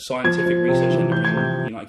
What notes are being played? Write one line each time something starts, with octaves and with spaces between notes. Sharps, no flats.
F3 G#6
F3
C3
E3
F3 G6
G#6
C3 G6